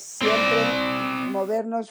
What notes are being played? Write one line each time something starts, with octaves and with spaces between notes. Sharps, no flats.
C4 D5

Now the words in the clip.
siempre movernos